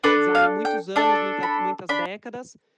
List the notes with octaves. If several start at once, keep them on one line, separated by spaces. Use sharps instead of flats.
D4 A4 B4
F5
G5
D4 A4 A5
B5
D4 B5